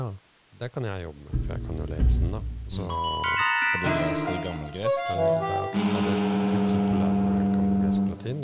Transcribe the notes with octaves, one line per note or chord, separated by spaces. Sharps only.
A#1 E4
A#1 F#2
B5 C#6
F#7
C6 F6 F#6 B6 C#7 F7
A#5 D#6 A6 A#6 E7
F#6 B6 D7 E7
D3 D#3 F3 E4
F5
C#5
F5
E3
G4
G2 G#3